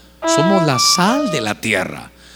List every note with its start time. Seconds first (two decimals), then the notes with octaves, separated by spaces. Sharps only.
0.24 E4
0.72 D6
1.06 D#5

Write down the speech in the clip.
somos la sal de la tierra.